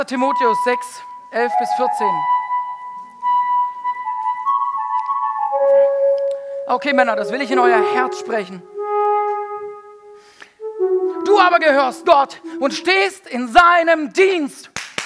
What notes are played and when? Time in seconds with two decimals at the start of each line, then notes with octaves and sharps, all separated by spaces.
0.15 B5
1.38 G#5
1.48 E5
1.53 F#5
1.68 G#5
1.84 A5
1.99 B5
3.22 B5
3.83 B5
4.04 A5
4.24 B5
4.45 C#6
4.60 B5
4.76 A5
4.90 B5
5.07 C#6
5.21 A5
5.37 G#5
5.52 C#5
6.91 C#5
7.06 D#5
7.22 G#4
7.37 G#4
7.50 F#4
7.63 G#4
8.75 G#4
10.59 A4
10.78 F#4
11.00 E4
12.43 E4
12.64 D#4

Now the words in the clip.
Timotheus 6, 11 bis 14. Okay, Männer, das will ich in euer Herz sprechen. Du aber gehörst Gott und stehst in seinem Dienst.